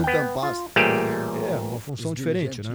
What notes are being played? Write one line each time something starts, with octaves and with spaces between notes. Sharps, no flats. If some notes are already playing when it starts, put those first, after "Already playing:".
B3 G5
F4
A1 A#2 G3 A3 G4 G#4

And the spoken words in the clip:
o Campas. É, numa função Os diferente, né?